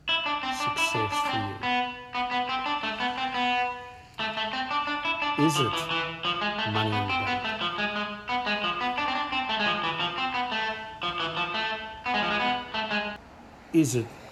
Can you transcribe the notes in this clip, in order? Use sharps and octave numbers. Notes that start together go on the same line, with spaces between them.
E4
D4
C4
D4
E4
D4
D4
D4
C4
B3
B3
B3
C4
D4
A3
B3
C4
B3
A3
A3
C4
D4
D4
E4
D4
D4
F3
E3
E3
F3
G#3
A3
A3
B3
C4
B3
A3
F3
G#3
G#3
B3
G#3
F3
B3
D4
C4
D4
C4
A3
G#3
F3
E3
F3
C4
B3
A3
F3
E3
F3
A3
B3
G#3
F3
G#3
B3
A3
G#3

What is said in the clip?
success for you? Is it money in the bank? Is it